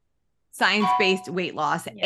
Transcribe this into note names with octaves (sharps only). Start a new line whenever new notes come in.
F#5 B5 C#6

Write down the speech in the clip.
science based weight loss yeah.